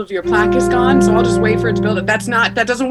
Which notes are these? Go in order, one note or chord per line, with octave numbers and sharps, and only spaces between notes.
A#1 G3 F4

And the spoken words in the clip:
of your plaque is gone? So I'll just wait for it to build it. That's not that doesn't